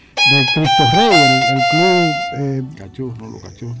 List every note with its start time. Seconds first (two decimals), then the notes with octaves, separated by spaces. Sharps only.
0.17 G#5
0.64 G5
1.11 F5
1.57 F5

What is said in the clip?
de Cristo Rey, el, el club. Eh, los cachorros.